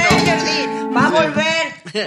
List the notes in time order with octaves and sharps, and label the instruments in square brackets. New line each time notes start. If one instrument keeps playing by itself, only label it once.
[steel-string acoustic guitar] A3 [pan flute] C#4
[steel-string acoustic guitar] G#3
A3
[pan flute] C4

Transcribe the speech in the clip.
volver, Jordi. Va a volver.